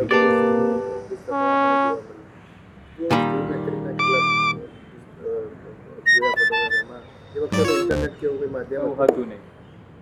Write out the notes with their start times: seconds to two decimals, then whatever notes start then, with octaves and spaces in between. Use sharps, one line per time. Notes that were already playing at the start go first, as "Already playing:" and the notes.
0.11 A#3 G4 B4 D5 A5
1.32 C#4
3.11 A#2 D#3 G3
3.99 D6
6.06 A#6
6.22 B5
6.36 A6
6.52 A5
6.70 A6
7.52 G#2 F#3 D5
7.65 F4 C#5 E6
7.90 D2 C5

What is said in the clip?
રઘુબીર સિંહની પુસ્તકોમાં પણ જોવા મળ્યું. તો સ્ટીવ મેકરીના કેટલાક જોયા ફોટોગ્રાફ એમાં. એ વખતે તો ઇન્ટરનેટ કે એવું કંઈ માધ્યમ હતું નહીં?